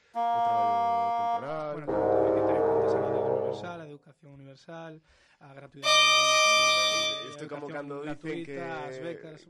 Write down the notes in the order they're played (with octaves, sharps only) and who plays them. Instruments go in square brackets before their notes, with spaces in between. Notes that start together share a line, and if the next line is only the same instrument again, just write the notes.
[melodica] A#3
[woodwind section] C2 G#2
[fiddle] D#5 D6